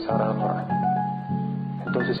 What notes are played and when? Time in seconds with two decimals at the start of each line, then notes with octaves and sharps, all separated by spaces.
0.09 C#3 F#3 A3 G#5
0.40 F#5
0.69 C#3 F#3 A3 G#5
0.83 F#5
0.96 G#5
1.29 C#3 F#3 A3
1.87 C#3 F#3 A3 F6
2.00 A6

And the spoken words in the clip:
Sagrado Corán. Entonces